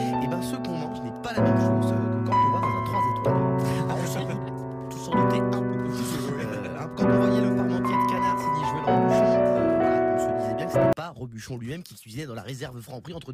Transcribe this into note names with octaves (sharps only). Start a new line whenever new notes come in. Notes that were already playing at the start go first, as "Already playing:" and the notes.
Already playing: B2 A3 G5
A5
A2 F#3 B3
B5
C6
B5
C3 F#3 A3
B2 G3 B3 B5
B2 G3 B3
C6
B5
B5
B5
A5
B2 F#3 A3 F#5
E5
D5
E4
F#4
C3 F#3 E4